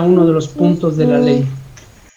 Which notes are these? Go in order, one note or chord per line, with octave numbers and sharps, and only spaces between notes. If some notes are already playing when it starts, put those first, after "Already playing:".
E4
D4
B3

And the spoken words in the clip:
uno de los puntos de la ley.